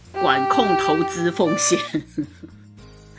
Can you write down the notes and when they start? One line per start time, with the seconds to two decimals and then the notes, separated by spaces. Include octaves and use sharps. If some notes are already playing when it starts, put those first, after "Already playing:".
0.15 G4
1.45 D5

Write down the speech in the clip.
管控投资风险。